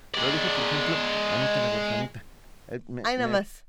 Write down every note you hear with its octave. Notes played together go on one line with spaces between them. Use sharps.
G#3 D5